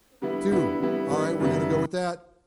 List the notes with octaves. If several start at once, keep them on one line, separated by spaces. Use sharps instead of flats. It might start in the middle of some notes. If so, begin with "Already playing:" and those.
D3 G3 B3 E4
D3 G3 B3 E4
D3 G3 B3 E4
D3 G3 B3 E4
F#2 C#3 G3 B3 E4
C#3 B3